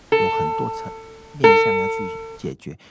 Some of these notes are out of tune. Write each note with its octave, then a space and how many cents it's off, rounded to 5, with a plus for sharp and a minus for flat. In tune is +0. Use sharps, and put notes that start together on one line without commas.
A4 +25
A4 +40